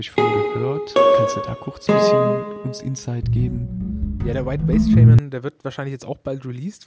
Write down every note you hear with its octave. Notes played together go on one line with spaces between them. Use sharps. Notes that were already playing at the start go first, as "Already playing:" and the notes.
G#4
C#5
G#3
A#2
F#3
C#2
D4
D3
E3
A3
A#2